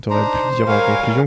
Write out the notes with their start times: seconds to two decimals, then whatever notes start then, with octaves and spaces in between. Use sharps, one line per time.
0.10 D4 D#4 C5 A#5
0.67 G3 A#4 C#5 F5 G#5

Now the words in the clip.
t'aurait pu dire en conclusion